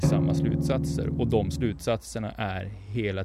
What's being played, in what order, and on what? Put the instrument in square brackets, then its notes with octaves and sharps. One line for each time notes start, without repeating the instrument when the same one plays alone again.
[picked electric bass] D#2 C#3 F3